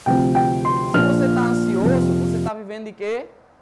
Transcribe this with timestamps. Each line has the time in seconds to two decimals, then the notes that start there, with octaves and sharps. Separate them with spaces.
0.06 D2 C3 F3 C4 G5
0.35 G5
0.65 C6
0.93 A#1 A#2 F3 A#3 D4 F6
1.82 F2 C3 F3